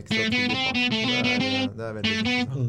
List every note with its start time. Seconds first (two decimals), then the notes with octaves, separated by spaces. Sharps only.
0.11 A3
0.32 B3
0.49 B3
0.54 C4
0.75 B3
0.92 A3
1.04 C4
1.08 B3
1.24 B3
1.40 C4
2.04 A3
2.26 B3